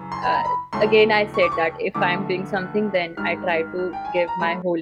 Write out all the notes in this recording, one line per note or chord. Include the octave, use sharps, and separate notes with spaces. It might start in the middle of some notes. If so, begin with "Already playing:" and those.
Already playing: F#2 C#3 E3
C6
B5
A#5
B5
D#2 C#3 F3 A3 C6
C#6
D6
C#6
F1 F2 D3 F3 A3 D6
F#6
G#1 G#2 D#3 G3 F6
F6
G5
G#5
A5
A#5
B2 F#3 A3 B5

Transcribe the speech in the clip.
uh, again i said that if i'm doing something then i try to give my whole